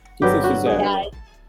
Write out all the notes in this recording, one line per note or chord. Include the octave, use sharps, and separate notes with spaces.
G2 D3 F#3 B3 G4
F#4
G#4